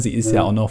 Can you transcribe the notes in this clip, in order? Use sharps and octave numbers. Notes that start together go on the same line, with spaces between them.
A2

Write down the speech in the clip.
sie ist ja auch noch